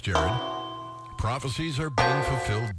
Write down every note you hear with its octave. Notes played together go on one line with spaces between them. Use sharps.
E4 F#4 C6
F3 F#3 D4 G6 B6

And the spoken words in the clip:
Jared. Prophecies are being fulfilled